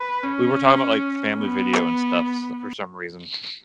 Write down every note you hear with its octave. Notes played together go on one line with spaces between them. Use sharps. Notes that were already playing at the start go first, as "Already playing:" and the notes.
Already playing: B4
C#4
B3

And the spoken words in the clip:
We were talking about like family video and stuff for some reason.